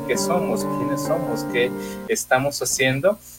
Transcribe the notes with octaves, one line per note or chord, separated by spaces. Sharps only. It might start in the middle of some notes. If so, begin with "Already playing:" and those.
Already playing: D3 A#3 C#4
G3
D3
D3
D3
D3 C4
A#3
G3
A#3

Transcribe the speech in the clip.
¿Qué somos? ¿Quiénes somos? ¿Qué estamos haciendo?